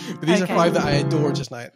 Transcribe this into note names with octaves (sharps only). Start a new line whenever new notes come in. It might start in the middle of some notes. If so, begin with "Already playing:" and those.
Already playing: D3 F3
F3 A3
E3 G3
D3 E3 G3
C#3 E3
E3
F3